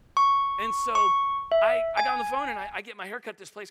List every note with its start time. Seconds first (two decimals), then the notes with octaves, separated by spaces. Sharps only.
0.17 C#6
0.95 C#6
1.52 E5
1.97 G#5